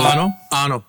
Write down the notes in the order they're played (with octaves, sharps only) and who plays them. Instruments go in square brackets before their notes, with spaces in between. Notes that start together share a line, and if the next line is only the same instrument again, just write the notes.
[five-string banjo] F#5